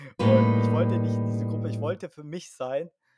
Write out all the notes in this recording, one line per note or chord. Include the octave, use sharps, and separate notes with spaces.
A2 G3 A#3 D#4 B4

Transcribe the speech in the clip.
Und ich wollte nicht in diese Gruppe, ich wollte für mich sein